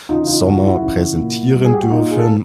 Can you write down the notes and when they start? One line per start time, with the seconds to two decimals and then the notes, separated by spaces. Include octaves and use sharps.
0.09 C#3 E3 D#4 F4
0.27 D#4 F4
0.45 F#2 F#4
0.55 F4
0.65 E4 F#4
0.81 C#3 E3
1.17 A#2
1.54 G3
1.65 G#4
1.74 G4
1.82 F#4
1.90 A#2 D#4 F4
2.11 G#4
2.19 A4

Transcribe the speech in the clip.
Sommer präsentieren dürfen.